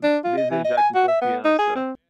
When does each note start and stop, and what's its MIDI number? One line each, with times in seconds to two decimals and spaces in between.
0.03 0.18 62
0.24 0.35 65
0.37 0.49 75
0.51 0.63 52
0.64 0.74 75
0.77 0.88 80
0.95 1.03 66
1.08 1.21 76
1.21 1.37 59
1.45 1.58 63
1.59 1.72 68
1.75 1.92 60